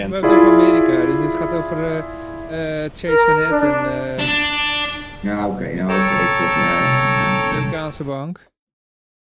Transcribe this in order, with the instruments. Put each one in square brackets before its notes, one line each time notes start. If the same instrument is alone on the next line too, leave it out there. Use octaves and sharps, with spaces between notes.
[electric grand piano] E4 F4 G#4 D5 E5
[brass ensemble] A#4
D4
[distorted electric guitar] D4
[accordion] A4 C#5 G5 A5 A#5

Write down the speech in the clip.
hebben het over Amerika, dus dit gaat over eh, eh, Chase Manhattan, eh Ja, oké, nou oké, het was, ja, ja, ja. Amerikaanse bank.